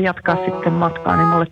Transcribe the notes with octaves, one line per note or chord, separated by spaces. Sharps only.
F#3
E3
G#4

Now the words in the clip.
jatkaa sitten matkaa, niin mulle